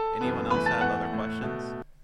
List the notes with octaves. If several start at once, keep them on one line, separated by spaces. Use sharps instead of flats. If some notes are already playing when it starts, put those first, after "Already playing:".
Already playing: A4 A5
F#2 E3 B3
E2 E3 A3 B4 B5
A5 A6
E2 E3 A3 F#5 F#6
A2 A3
B2 A3